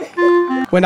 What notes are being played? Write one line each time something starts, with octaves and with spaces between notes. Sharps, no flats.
F4
C4